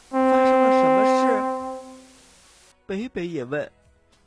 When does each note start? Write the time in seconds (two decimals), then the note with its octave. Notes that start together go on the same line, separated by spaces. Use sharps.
0.14 C4